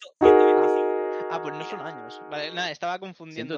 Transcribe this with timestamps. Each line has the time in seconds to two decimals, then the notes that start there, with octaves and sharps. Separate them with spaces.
0.21 D#4 F#4 G#4 A#4